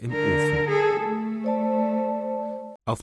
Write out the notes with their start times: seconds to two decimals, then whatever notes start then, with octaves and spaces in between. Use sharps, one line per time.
0.10 D3 A#4
0.69 G#4 A4
1.04 A3
1.44 C5 D5 A5